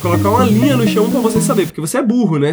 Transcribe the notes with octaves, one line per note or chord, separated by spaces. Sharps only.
G#2
G2 D#4
G2
G3
B2
D#4
C3
F#3 D#4
B3
G#3
E3